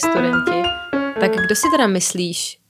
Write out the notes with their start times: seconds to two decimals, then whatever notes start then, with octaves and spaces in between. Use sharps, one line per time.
0.03 E4
0.17 B3
0.33 F6
0.47 F4
0.64 F7
0.93 C#4
1.16 A3
1.38 G#6
1.63 C6